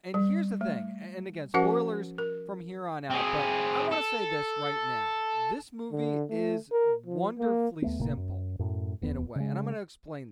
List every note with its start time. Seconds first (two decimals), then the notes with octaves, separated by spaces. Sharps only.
0.14 G3
0.61 A3
1.54 F3 C#4 F#4 A#4 F#5
2.18 A#4
3.10 C4 G#4
3.92 A4
5.92 D3
6.30 A3
6.72 A#4
7.06 F3
7.39 A#3
7.82 D#2 A3 B3
7.99 G1 A2 C3 A#3
8.17 F#2
8.59 F#2 A2
9.01 D1 E2 B3
9.36 C#3 G#3